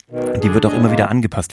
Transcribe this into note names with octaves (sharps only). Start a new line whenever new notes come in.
B2 D#3
D3 D4 G#4
A2 D4 D#5 G#5
G#3 A#3 F4